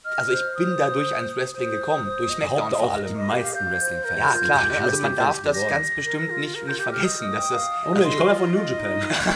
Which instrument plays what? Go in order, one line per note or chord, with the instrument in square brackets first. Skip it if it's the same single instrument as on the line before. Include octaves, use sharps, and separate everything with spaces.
[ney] D#5 [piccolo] F6
[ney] C5
[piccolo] D#6
[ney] C5 [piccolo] D#6
[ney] C5
D#5
F5
D#5
F5
D#5
A#4
[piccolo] D#5
[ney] A#4 [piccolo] F5
[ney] G4
[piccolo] F5
[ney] F5 [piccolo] G6
[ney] C5
A#4
C5
A#4
F4
G4
[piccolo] A#6
[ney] A#4
F4
A#4
[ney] F4 [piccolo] G6
[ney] G4 [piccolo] G6
[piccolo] F6
[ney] D#5 [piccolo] D#6
[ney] D#5
G5
F5
F5
D#5
[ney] D#5 [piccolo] C6
[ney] F4 [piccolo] D#5
[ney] F4 [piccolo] D#5
[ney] D#4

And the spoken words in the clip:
also ich bin dadurch ans Wrestling gekommen, durch SmackDown vor allem. die meisten Wrestling-Fans. Ja, klar. Ne? Also man darf das geworden. ganz bestimmt nicht, nicht vergessen, dass das... Oh ne, also, ich komme ja von New Japan.